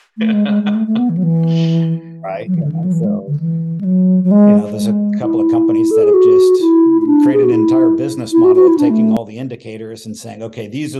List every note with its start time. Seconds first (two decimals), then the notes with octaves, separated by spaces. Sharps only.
0.18 A3
0.33 G#3
0.48 G#3
0.63 G#3
0.75 A3
0.87 A3
0.98 B3
1.10 E3
1.17 F#3
1.23 E3
2.47 F#3
2.55 E3
2.63 D3
2.72 E3
2.84 F#3
2.93 E3
3.04 G#3
3.28 D3
3.40 E3
3.81 G#3
3.84 F#3
4.24 F#3
4.31 G#3
4.77 G#3
5.22 E4
5.91 A4
6.03 G#4
6.14 F#4
6.61 E4
7.02 E4
7.06 D4
7.34 G#4
7.44 F#4
7.52 E4
8.33 E4
8.44 F#4
8.56 F#4
8.67 E4
8.78 D4
8.90 A3